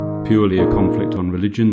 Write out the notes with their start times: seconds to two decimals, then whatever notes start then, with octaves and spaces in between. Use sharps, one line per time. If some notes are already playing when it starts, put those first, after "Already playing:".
Already playing: G#2 D#3 D#4
0.58 A#2 A#3 D#4 G#4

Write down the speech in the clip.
purely a conflict on religion.